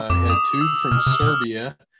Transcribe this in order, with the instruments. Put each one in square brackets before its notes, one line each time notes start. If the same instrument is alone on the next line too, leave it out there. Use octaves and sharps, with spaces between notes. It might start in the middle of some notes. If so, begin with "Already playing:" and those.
[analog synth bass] F2 [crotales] D6
[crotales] D#6
E6
[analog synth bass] B2 [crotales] F6
[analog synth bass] C3
[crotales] E6
[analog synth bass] A#2
[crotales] F6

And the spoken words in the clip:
Uh, had two from Serbia